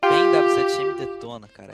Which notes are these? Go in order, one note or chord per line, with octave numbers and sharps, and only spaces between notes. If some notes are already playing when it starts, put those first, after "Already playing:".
F4 G4 G5